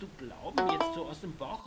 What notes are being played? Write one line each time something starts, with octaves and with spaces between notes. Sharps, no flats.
F#3
G4
E4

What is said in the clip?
du glauben, jetzt so aus dem Bauch